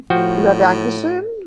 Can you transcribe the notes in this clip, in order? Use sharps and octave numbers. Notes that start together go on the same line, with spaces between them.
A2 F3 F#4 G5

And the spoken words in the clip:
Äh, ja, danke schön.